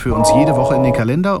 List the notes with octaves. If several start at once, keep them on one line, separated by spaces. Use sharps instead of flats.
D#3
E3
C#3